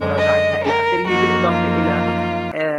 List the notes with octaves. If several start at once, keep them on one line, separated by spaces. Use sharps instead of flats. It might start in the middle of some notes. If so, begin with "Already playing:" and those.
Already playing: F#2 D3 G#3
D#5
A#4
F#2 F3 A#3 D#4 F#4
F4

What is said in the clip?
مراجعتها إلى آخره بالإضافة إلى